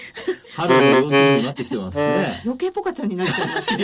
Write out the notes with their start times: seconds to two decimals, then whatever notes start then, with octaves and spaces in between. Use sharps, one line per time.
0.68 C3
0.80 C#3
0.93 C3
1.10 C#3
1.95 D3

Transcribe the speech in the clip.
春の陽気にもなってきてますしね。余計ポカちゃんになっちゃいますね。